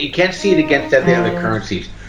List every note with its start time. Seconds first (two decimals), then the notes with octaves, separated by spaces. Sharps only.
0.40 D#4
1.01 F3